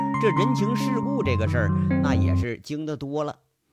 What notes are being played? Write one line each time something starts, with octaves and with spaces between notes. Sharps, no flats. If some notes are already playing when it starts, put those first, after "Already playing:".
Already playing: C#3 G#3 C#4 A#5
C#3 C6
C#3 C6
G#3
C#4
C#3
F#2
D#3
F#3
C4
F#2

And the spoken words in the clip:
这人情世故这个事儿，那也是经得多了。